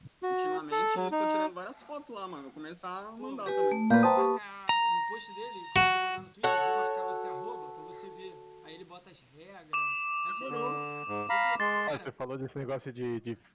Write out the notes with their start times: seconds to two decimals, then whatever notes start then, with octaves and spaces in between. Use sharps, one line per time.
0.23 F#4
0.72 A4
0.96 F#3
1.12 D#4
3.46 G4 B4 G#5
3.72 A3
3.90 A#2 B4 F5 A#5 G6
4.03 C5 G5 A5 C6 D#6
4.17 G4 C#6
4.69 A#5
5.76 F#4
6.43 F#4 A4 C#5 F#5
9.73 D6 E7
10.50 D3
11.08 G#2
11.30 F5 A#5 B5
11.60 G#3 C6 A6